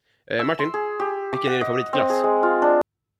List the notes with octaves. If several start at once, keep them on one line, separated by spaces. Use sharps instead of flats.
E6
C6
G#4
G4
D6
F#5
D#5
C4
G#4
G#3
F4
D4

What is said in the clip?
Eh, Martin, vilken är din favoritglass?